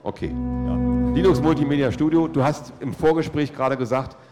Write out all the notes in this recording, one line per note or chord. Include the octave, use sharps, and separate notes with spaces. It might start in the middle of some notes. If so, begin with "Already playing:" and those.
C2 B3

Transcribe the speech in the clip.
Okay. Ja. Linux Multimedia Studio. Du hast im Vorgespräch gerade gesagt,